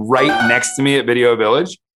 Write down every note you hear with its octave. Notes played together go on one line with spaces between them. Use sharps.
D5
G5
F#5